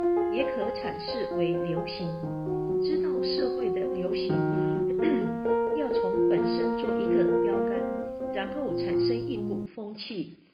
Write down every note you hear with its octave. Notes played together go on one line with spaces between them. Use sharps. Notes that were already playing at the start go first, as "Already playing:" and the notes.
Already playing: F4
G#4
C5
G#4
G#4
C5
F4
C5
G#4
C5
D#3
F#4
F#3
F#3
C4
F#4
F#4
C4
F#3
D#3
F#3
F#3
A#3
A#3
A#4
A#4
A#4
F3
A#3
A#4
A#3
F3
A#4
A#3
C4
C4
C4
C4
A#2
A#2
A#2
G#3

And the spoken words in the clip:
也可阐释为流行，知道社会的流行，要从本身做一个标杆，然后产生一股风气，